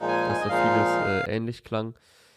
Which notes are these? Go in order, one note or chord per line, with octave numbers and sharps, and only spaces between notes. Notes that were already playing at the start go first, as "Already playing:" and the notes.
Already playing: A#2 F3 G#3 D#4
G#5
G#5
D#5
A#2 F3 G#3 D#4 F5